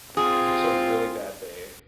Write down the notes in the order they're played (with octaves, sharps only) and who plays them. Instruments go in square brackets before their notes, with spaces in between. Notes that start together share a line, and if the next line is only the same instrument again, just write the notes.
[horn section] C4 F4 [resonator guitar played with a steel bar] G#4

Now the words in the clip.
it's just a really bad day,